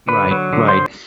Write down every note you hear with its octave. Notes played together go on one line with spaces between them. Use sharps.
D3 B4 B5
F#3
D3
C5 C6